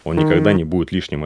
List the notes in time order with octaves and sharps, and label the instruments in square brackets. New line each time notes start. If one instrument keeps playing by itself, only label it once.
[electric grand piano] D#3